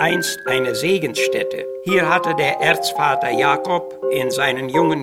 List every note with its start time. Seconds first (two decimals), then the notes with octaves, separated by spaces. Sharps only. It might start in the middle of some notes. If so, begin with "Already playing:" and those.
Already playing: G4 C#5
0.10 G6
0.27 G#6
0.46 G4 C5 F6
1.17 G4 C5
1.89 F4 C5 D#6
2.07 C6
2.24 G#5
2.42 G5
2.60 G4 A#4 C#5 G5
2.77 F5
2.95 G#5
3.14 F5
3.31 D#4 G4 C5 G5
4.02 G4 C5
4.74 G4 A#4 C#5 A#5